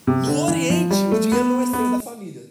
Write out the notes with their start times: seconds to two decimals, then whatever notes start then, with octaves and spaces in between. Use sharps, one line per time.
0.07 C3
0.27 D3
0.48 E3
0.70 F3
0.91 G3
1.12 A3
1.32 B3
1.73 B3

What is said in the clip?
No Oriente, o dinheiro não é seu, é da família.